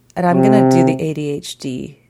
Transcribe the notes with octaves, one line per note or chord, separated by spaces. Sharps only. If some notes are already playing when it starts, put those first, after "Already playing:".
C3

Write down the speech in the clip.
and I'm going to do the ADHD